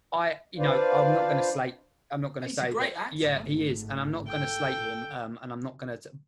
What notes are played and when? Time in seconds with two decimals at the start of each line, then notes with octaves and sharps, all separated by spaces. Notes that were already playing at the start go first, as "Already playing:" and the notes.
0.59 D4 F4 B4 C5 D5 F5
3.20 G#1 G#2 A3
4.27 A4 G5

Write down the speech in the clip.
I you know, I'm not going to slate. I'm not going to He's a say great that- actor. Yeah, he is, and I'm not going to slate him. Um, and I'm not going to.